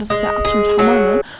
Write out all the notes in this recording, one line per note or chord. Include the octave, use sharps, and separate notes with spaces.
G#3
G#4
F#3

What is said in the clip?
Das ist ja absolut Hammer, ne?